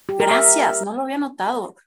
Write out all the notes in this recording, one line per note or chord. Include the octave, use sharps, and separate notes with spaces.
G4
A#4
E5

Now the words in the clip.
gracias, no lo había notado.